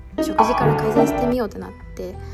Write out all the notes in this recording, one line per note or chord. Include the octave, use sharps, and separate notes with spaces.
D#4
E5 G5 G#5 B5 C#6 D6
D2 D3
D4 A#4 E5 G5